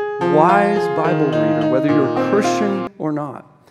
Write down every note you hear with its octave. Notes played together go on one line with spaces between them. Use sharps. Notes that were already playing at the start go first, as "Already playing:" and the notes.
Already playing: G#4
F3
F4
G#4
D#3
D#4
D#4
A#2
C4
F4